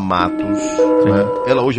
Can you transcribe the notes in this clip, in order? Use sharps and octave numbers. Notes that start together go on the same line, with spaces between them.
D#4
D#4
D#4
B4
B4
B4
B4